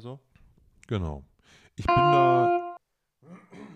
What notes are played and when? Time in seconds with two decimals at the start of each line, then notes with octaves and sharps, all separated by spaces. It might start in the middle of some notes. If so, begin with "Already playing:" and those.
1.88 F4